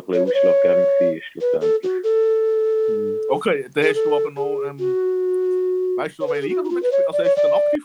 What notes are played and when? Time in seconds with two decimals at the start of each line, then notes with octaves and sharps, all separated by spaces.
0.14 C#5
0.26 B4
0.34 C#5
1.41 B4
1.61 A4
1.83 F#4
2.04 A4
3.83 G#4
3.95 A4
4.37 G#4
4.79 F#4
6.21 C#5
6.27 B4
6.34 A4
6.42 G#4
6.49 F#4
6.65 F#4
6.69 F4
6.83 B4
6.92 C#5
7.13 D5
7.24 C#5
7.36 D5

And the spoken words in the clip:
ein bisschen ausschlaggebend war, schlussendlich. Mhm. Okay, dann hast du aber noch, ähm, weißt du noch, welche Liga du dann gespielt Also hast du dann aktiv